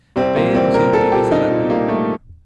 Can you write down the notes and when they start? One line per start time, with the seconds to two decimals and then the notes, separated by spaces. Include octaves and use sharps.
0.16 C2 C4
0.36 A#2 A#3
0.54 C2 C4
0.73 A#2 A#4
0.93 C2 A4
1.12 A#2 G4
1.31 C2 D#4
1.51 A#2
1.70 C2 A#3
1.88 A#2 A3